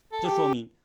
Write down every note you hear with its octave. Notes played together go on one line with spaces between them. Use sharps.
A4
G4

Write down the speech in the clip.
这说明